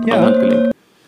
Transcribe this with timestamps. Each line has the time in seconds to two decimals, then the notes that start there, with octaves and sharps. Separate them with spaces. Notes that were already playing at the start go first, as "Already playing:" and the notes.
Already playing: A#3
0.12 C#5
0.22 C5
0.37 A#3
0.51 C#5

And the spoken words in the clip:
Ja. Am Handgelenk.